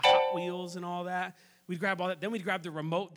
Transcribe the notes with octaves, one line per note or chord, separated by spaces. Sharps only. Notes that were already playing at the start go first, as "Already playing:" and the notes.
C5 D5 F#5 G5 A5 B5